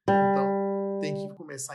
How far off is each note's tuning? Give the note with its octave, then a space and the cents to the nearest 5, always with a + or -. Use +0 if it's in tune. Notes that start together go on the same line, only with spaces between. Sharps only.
G3 +10